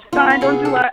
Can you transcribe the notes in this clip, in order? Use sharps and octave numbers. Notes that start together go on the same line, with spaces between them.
B3 F4
F4
C3 G#4
A4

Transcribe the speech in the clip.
signed on July